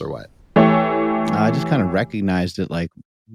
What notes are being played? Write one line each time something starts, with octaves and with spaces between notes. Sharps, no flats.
E3 A3 G4 C#5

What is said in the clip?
or what? I just kind of recognized it like